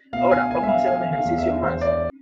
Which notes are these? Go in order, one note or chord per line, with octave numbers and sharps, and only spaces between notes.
B2 F5
G#5
A3 G#5
E5
F5
A3 G#5
F5
E2
E5
E2 C5
D5